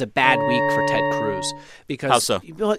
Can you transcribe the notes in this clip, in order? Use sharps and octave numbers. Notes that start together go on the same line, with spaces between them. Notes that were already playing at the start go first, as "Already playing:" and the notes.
D3 C#5 A#5